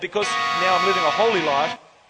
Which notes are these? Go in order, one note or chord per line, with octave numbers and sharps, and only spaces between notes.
A#3 B3 C#6 D#6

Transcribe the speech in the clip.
because now I'm living a holy life,